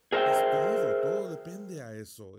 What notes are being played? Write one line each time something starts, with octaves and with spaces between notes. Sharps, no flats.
G#4 A#4 C5 C#5 E5 G5